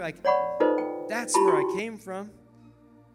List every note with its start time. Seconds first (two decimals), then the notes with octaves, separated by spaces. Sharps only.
0.25 C#5 D5 F#5 B5 C#6
0.60 D#4 F4 A4 B4 C5 D#5
0.78 G5
1.34 E4 F4 G4 A5 B5
1.47 E4 F#4 G5 C#6